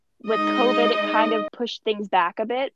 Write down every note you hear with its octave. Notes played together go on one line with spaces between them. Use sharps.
G#3 D#4 D#5